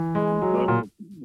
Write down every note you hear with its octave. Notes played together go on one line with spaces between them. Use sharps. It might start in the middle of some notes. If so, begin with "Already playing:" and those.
Already playing: E3
G#3
F#3
A#2